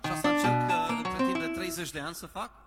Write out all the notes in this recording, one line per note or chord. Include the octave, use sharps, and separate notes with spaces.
D#3
D4
B2
A5
A#3
F#3
C4
E4